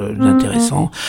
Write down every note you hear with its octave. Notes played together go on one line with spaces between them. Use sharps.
C4
A#3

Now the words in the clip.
d'intéressant.